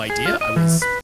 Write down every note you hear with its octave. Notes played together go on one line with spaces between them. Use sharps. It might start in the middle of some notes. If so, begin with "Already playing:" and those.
G#4
F4
D#5
E3
B4